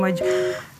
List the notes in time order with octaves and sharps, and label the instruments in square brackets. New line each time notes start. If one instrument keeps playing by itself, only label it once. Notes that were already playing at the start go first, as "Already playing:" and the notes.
Already playing: [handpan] C5
[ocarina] F#4 [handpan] D#5